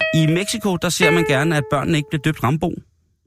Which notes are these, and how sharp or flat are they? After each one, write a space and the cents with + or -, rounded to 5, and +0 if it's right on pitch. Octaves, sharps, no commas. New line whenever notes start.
D#5 +40
A4 -25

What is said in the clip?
I Mexico, der ser man gerne, at børnene ikke bliver døbt Rambo.